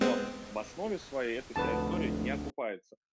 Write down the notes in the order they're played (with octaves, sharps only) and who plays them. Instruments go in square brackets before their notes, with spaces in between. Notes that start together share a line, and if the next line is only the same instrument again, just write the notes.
[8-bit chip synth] G#3 B3 C4
[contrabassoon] F1 [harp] D2 [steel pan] B4 A5